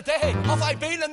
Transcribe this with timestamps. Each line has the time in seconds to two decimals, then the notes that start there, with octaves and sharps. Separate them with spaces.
0.23 F2
0.33 G2
0.44 A2